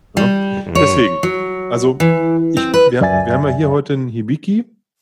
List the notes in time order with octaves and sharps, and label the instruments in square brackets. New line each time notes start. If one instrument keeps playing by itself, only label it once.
[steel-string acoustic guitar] G3
C#5
F#3
E3
C4
B4
[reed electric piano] C#2 F#2 D5 E5 G#5 A6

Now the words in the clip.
Ja? Hm. Deswegen, also ich, wir, wir haben ja hier heute einen Hibiki,